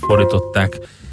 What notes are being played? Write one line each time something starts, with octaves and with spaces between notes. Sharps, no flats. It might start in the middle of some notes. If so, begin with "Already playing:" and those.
F#4
C5
F4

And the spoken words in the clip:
fordították